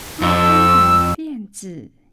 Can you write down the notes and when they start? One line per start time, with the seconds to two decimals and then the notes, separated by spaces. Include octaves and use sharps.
0.22 F2 E6